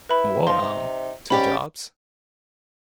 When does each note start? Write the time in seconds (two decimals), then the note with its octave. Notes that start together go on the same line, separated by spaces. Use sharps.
0.09 E4 B4 B5
0.47 F3 D#4 C6
0.61 C3
1.30 G#2 C#4 G4 D5 B5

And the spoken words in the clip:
Whoa. um, two jobs.